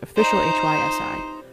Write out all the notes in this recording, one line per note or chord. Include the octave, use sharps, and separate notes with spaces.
D#4 C5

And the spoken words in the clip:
official HYSI.